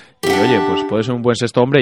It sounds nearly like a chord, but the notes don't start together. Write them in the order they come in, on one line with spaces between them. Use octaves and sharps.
G4 E5 F#5 D4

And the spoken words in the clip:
Y oye, pues puede ser un buen sexto hombre.